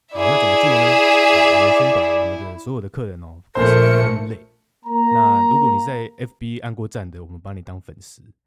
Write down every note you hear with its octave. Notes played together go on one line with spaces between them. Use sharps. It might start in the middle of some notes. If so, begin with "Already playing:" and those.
E4 G#4 D5 E5
A#1 A#2 A3 A#4 C5 C#7
A#3 A#5